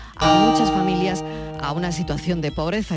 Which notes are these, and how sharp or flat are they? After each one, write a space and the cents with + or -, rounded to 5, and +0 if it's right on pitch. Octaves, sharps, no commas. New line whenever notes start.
D#3 +0 G5 +20 D6 +0